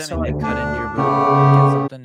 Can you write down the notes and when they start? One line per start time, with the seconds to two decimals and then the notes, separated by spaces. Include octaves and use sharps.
0.13 D#2
0.27 D2
0.42 D4
0.97 C#3 A3 B3 G4